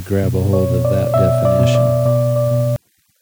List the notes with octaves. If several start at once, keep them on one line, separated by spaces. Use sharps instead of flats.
B2
C#5
B2
D5
B2 E5
D5
B2
D5
B2 D5
D5
B2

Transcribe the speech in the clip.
grab a hold of that definition.